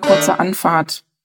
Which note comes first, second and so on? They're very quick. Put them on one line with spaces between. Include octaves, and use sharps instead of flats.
D4 A3 D#3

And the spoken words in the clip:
kurze Anfahrt